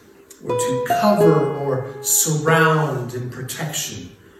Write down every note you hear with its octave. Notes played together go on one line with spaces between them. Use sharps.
B4
F5
G#4
A#4